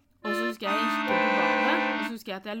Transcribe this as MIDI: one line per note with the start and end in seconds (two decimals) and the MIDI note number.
0.24 0.50 65
0.24 0.50 74
0.24 0.50 88
0.65 2.06 57
0.65 2.06 62
0.65 2.06 63
0.65 1.01 87
1.07 1.93 71
1.07 1.93 72
1.07 1.93 79